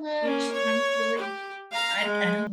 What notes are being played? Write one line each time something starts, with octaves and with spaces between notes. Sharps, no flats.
A#3 C#4
C#5
G4
F5 A#5
G#3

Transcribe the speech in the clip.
much. I'm really, I, I don't